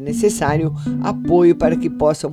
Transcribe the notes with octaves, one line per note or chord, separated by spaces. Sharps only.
A#3
D3
B3
D4
B3